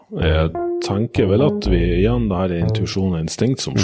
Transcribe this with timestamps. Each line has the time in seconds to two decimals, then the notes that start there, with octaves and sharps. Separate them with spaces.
0.21 E2
0.55 F4
1.15 G2
1.39 G#3
1.65 A1
2.61 A2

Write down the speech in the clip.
jeg tenker vel at vi igjen, det her er intuisjon og instinkt som mm.